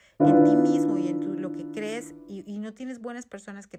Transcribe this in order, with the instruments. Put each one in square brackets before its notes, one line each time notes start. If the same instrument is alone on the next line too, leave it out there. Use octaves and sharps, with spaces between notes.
[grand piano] D#3 D4 E4 F4 B4 D5